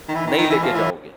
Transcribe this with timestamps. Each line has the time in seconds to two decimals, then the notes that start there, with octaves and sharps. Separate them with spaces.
0.09 D#3
0.15 E3
0.27 D#3
0.39 D#3
0.50 E3
0.63 F3
0.74 E3